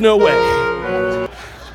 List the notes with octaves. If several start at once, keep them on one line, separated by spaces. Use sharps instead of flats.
C#3 F3 A#4
A#2 F#3 B4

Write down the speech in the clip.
no way.